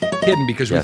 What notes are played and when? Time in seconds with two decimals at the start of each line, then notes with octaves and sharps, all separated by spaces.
0.02 D#5
0.12 C#5
0.22 D#5
0.32 A#5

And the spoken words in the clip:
hidden because Yes.